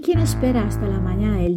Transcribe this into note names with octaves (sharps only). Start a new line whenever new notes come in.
A1 A2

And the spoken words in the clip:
quien espera hasta la mañana del